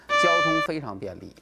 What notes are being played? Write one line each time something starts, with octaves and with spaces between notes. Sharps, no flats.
D5